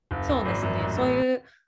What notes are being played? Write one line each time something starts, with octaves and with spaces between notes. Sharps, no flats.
F#1
F#1
G#1
F#2
A1
A1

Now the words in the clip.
そうですね。そういう、